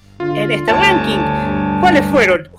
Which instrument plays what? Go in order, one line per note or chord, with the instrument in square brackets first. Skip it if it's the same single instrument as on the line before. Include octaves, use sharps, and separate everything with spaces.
[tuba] D3 [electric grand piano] F4
[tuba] G1 [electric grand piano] D2 C#5 A5
[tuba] G2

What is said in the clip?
en este ranking. ¿Cuáles fueron?